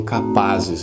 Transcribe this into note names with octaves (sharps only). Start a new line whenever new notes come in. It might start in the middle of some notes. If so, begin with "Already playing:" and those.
A3 C4 D#4 F#4 A#5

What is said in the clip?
capazes.